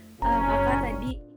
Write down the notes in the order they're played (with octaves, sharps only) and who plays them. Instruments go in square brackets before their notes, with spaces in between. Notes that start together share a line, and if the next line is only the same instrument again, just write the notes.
[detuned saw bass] F#1 [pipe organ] C#4 [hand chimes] A#5